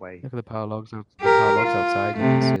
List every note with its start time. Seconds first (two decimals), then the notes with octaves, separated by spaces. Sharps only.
1.21 G4 A#4
1.59 F4
2.18 C3 A3